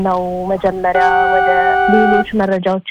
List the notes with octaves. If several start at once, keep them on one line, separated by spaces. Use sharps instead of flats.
G4 F#5